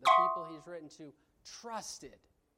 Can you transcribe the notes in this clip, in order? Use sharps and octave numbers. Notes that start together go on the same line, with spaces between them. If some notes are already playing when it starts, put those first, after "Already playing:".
E5 F#5 C6 C#6 D#6